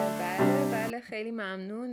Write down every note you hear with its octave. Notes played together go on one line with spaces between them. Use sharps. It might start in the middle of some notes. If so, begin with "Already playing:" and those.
Already playing: D3 A3 D4 A4
C3 G3 D4